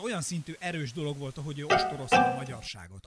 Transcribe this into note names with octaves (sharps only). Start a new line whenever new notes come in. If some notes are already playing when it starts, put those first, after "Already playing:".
G4 D#5 F5 F#5
B3 C4 G5 G#5 D6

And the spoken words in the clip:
olyan szintű erős dolog volt, ahogy ő ostorozta a magyarságot.